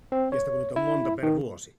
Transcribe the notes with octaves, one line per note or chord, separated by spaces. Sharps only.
C4
C#5
E4
D#3